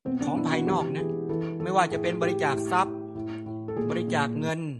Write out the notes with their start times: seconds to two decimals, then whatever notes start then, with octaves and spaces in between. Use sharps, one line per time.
0.05 B2 C4
0.21 D4
0.36 B2 E4
0.52 F#4
0.67 E3 G4
0.98 E3 G#4
1.29 E3 A4
1.60 E3 A4
1.91 A2 G#4
2.22 A2 G4
2.53 A2
2.84 A2
3.15 A2
3.46 A2
3.68 A4
3.76 A#2 G#4
4.08 A#2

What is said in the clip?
ของภายนอกนะไม่ว่าจะเป็นบริจาคทรัพย์บริจาคเงิน